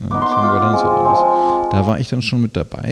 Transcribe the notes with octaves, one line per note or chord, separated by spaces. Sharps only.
B3 D#4 D6
C6
D6
B3 F4
G#3 C4 F4
F3 G#3 C4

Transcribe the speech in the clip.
Des Hamburger Landesverbandes. Da war ich dann schon mit dabei.